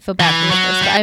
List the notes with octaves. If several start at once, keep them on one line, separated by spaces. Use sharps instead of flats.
E3
F#3
G3